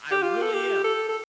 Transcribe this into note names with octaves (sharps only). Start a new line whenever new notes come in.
G4
F4
A4
G4
A4
A4